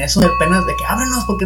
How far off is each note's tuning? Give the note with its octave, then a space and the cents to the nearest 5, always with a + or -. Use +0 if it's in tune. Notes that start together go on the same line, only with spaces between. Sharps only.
C#6 +5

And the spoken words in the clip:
eso apenas de que ábrenos porque